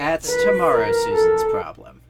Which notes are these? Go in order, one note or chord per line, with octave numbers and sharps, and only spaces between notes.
B4
A#4
A4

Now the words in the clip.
That's tomorrow, Susan's problem.